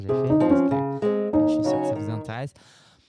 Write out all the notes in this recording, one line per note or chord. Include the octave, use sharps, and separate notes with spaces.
C3 G#4
D#4
F3 C4
C#4
C#3
G#3 C4
D#2 D#4
C#3 F#3 C#4 F#4
D#3